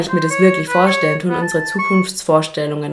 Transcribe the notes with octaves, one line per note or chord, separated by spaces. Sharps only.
C5
C#5
B4
C#5
B3
A5
C#6